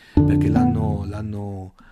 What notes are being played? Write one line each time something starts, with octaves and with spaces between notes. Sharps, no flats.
F2 D3 D4
B3